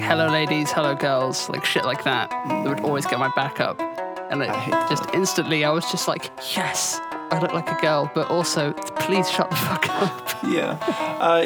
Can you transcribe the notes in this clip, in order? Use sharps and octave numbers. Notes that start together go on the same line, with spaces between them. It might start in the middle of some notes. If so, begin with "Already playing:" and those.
F#4
B4
F#3
B3
E4
F#3
F#3
B3
G4
B4
A3
E4
B3
D#4
C3
E3
F#4
B4
A3
C4
E4
F#3
F#3
C4
C4
E4
E3
G3
F#4
E3
E3
B3
C4
C3
C3
F#3
A3
E4
D#3
F#3
C4
E4
B2
G3
C4
D#3
D#3
G3
D#4
F#3
F#3
C4
D#4
F#4
B2
A3
G4
A3
A3
D#4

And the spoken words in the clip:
"Hello, ladies," "Hello, girls," like shit like that. That would always get my back up, and it I hate just that. instantly, I was just like, "Yes, I look like a girl, but also please shut the fuck up. yeah uh,